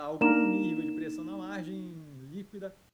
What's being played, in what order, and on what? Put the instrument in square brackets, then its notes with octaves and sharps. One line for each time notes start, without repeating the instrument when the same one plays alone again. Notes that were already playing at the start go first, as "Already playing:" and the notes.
[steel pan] A#3 D4 A#4 [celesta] D#4 E7